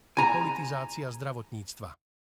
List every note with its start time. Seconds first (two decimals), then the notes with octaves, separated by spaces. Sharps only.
0.17 G#5 A#5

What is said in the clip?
je politizácia zdravotníctva.